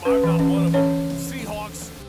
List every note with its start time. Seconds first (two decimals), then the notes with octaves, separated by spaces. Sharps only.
0.05 C#4 B4
0.23 E3
0.40 C#4
0.57 E3
0.74 C#4 C#5